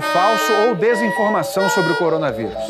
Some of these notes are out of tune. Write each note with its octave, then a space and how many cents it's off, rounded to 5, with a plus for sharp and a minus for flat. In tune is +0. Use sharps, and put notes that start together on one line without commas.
D#4 -10
B5 -45
A#4 +40